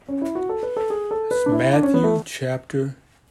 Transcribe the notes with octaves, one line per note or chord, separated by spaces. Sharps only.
C#4
E4
F#4
A4
B4
A4
G#4
A4
B4
D4
E4
D4
C#4
B3
A3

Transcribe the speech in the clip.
It's Matthew chapter